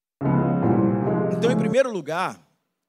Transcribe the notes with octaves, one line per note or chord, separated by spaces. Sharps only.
C#2 C#3 F3 G#3 B3
C2 A#2 G3 C4
C3 F3 G#3
C#3 F3 A3 C#4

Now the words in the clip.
Então, em primeiro lugar,